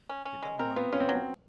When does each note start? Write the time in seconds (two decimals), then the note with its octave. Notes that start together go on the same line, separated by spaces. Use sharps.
0.09 C#4
0.25 C#4
0.43 G#3
0.59 C4 A#4
0.76 B3 F4
0.92 C#4 F4
1.00 C4
1.07 F#3 B3
1.15 C4